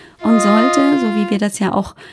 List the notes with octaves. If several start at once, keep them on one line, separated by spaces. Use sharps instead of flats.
F4 D#5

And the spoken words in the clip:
Und sollte, so wie wir das ja auch